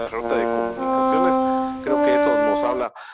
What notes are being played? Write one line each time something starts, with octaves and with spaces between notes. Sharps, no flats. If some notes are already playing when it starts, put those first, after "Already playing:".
A#2
C4
D4